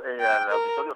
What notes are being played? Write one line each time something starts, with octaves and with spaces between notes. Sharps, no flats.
G5
A#4